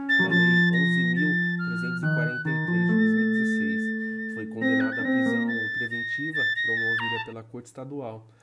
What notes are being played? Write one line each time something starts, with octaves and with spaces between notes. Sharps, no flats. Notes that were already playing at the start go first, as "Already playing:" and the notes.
Already playing: C#4
A6
F#3
F3 A6
A#6
A6
F6
D#3 F#6
D#3 A6
F3
A3
C4 A#6
F#6
A6
C#4
C4 A#6
A#3
A6
A#6
A6
A#6
A6
A#5
A5